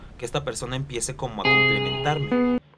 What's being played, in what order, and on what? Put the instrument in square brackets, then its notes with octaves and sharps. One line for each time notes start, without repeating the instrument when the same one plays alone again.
[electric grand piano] C3 [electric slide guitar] G#4
[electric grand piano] B3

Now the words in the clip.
que esta persona empiece como a complementarme?